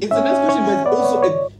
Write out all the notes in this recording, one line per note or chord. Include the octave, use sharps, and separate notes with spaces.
C#4 E5
C#5
B3 D5
C#5
C#5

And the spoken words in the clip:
It's a nice question, but it's also a,